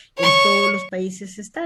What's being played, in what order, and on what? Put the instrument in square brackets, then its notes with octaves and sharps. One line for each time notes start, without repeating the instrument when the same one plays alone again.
[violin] C#5 C#6